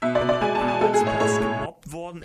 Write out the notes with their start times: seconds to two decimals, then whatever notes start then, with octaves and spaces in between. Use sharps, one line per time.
0.02 B2 E5
0.15 D5
0.22 B2
0.29 D5
0.41 G#3 G#5
0.55 A5
0.61 B2
0.68 G#5
0.81 G#3 A4
0.94 G#4
1.01 A2
1.07 C#5
1.20 A2 C#5
1.40 A2